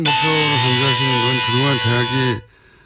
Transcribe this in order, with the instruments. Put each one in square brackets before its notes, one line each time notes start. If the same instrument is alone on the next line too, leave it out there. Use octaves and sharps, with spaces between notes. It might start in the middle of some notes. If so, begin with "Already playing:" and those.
[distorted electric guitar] B4 A5